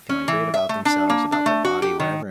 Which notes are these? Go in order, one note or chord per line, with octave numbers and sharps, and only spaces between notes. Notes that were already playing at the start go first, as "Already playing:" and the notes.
C#4
E3
E5
A3
D4
A#3
D4
A3
F#4
G4
D#3